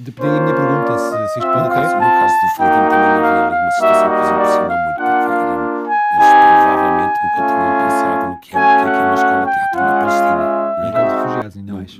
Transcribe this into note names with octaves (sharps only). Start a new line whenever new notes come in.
A#3 C#4 F4 C5
D5
D#5
C4 F4 E5
F5
A5
A#3 D#4 F#4 G5
G5
F5
F5
G3 A#3 D#4 F#4 E5
D#5
D5
F5
A#3 D4 F4 F#5
F5
G#5
C4 D#4 G4 G#5
G#5
A3 C#4 F4
A3 C#4 F#4 G#5
F#5
F#5
G5
G#3 C#4 F4 F#5
F5
E5
G#3 C4 D#4 F#4 E5